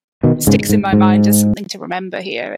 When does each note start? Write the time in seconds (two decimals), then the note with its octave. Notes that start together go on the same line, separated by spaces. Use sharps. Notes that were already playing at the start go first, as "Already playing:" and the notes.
0.23 B2 D#3
0.47 G#2 C#3
0.69 G#2
0.93 G#2